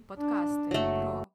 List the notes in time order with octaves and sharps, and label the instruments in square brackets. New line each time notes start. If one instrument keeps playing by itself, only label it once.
[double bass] D4
[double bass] F#1 [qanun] F#3 A3